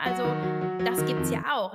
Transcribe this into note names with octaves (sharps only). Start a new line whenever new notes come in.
F#3 F#4
D#3
F#3
F#3
F#3
D#3
F2